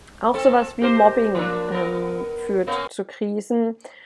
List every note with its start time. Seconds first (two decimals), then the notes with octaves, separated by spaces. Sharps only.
0.34 C4 A4
0.81 G4 A#4 C5
1.35 F3 A#3 D4
1.72 B3 A#4
2.67 A#3 B3 C#4